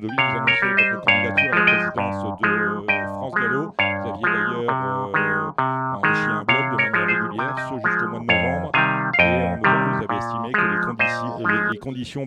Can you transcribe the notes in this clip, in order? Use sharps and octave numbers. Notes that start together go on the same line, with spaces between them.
G5
C3 C#5 F5
A#4 C#5
G3
C5 D#5
G2 C#5 F5
D#5 G5
F3 G#3
D#5 G5
G2
F3 G#3
G2 D#5 G5
F3 G#3
G2 C#5 F5
F3 G#3
C3
D#3 G#3
C3
D#3 G#3
C3 C#5 F5
A#4 C#5
F3 G#3
G#4 C5
C3 G5
G#5
D#5 G5
F3 G#3
F2 C#5 F5
C3 D#3 G3 F5 G#5
F5
F2 D#5 G5
C3 D#3 G3
A#2
F3 G#3
A#2 C5 D#5
F3 G#3